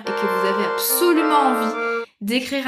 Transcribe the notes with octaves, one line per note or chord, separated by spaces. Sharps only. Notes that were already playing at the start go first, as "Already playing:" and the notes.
F#4 A#4 C5 D5 A5 C6
C4 A#4 D5
D#4 A4 C5 D5 E5 F5
A#3 F5 D6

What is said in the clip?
et que vous avez absolument envie d'écrire